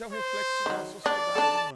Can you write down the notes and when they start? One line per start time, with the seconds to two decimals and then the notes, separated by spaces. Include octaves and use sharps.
0.12 C5
0.66 D#3 F#3
1.06 D4 D5
1.35 D4 A4 A5